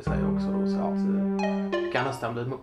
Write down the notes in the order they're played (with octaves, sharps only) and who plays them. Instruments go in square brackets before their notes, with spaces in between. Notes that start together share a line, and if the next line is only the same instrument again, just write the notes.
[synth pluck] B1 D#3 [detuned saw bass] G3
[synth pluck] D#5 G#5
F4 D5
F#5 A#5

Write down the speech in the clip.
i sig också då så Ja. att eh, det kan nästan bli mo-